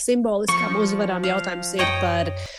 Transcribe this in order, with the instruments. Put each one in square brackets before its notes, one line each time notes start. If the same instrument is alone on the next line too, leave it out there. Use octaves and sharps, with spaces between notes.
[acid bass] F3 [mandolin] C#6
[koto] F5
[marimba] F#2 [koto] C#5 D#5 G5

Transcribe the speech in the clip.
simboliskām uzvarām, jautājums ir par